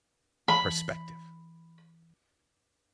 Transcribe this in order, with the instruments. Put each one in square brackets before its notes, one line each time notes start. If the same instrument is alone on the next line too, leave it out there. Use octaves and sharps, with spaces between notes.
[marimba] E3 [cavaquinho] B5